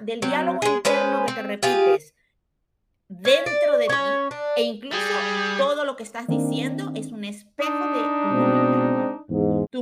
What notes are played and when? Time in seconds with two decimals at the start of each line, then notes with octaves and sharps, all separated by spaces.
0.22 F#3 C4
0.62 G#3 G#4
0.85 G#3 C#4 B4 C5
1.28 C4
1.63 F4 G4 G#4 F5
3.25 C#4
3.46 D5
3.89 C#4 C#5
4.31 D4
4.93 G3 G#4
6.28 D#3 A#3 C4 D4
7.60 D4 D#4
8.31 B2 G#3 C4
9.30 E2 G#2